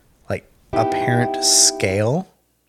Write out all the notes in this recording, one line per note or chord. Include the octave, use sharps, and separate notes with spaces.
B3 D#4 E4 G4